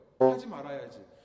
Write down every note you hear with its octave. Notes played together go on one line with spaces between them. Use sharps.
C3